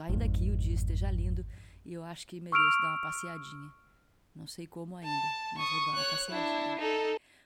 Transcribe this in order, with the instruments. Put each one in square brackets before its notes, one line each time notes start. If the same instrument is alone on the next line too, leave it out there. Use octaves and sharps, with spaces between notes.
[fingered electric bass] G#1 F2
[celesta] C#6 E6 F6 D7 F7
[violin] A5
C#6 D#6
C#5 F#6
D4 E4
D#4 A4